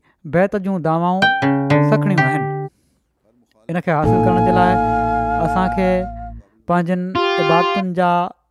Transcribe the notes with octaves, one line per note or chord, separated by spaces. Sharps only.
G5
C#3
D3
G4
A1 A#2 D#4 A4 F5 G#5
F4 G4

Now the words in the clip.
बैत जूं दवाऊं सखणियूं आहिनि इनखे हासिलु करण जे लाइ असांखे पंहिंजनि इबादतुनि जा